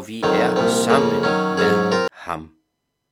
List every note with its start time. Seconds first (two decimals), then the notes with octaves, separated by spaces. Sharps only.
0.23 F2 D#3 F#3 C4
0.56 C2 A#2 F3 C4
0.90 F2 C#3 F3 A#3
1.23 D#3 F#3 C#4
1.57 G#2 F#3 C#4 G#4
1.92 C4 F4 A#4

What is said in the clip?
vi er sammen med ham.